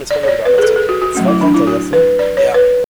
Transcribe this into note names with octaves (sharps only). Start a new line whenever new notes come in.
D5
C#5
D5
B4
G#4
A4
G#4
F#4
F#4
F#3 A3 C#4 F#4
E4
D4
E4
F#4
B4
D5
C#5
B4